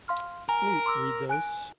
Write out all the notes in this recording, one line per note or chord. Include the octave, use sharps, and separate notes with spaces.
F5 C6 F6
A#4 G#5
C6 D6 E6
G#5 F#6 D7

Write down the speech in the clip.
Let me read those.